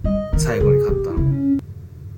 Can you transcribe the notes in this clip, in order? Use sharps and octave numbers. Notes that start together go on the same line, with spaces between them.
G3 D#5
D#3 A#4
C#3 G#4
B2 G4
E4
C#3
C#4